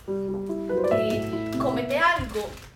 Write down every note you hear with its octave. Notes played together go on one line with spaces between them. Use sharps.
G3
G3
E4
F#3 B4
C5
D5
A2 E5
A2
E4
C3
B3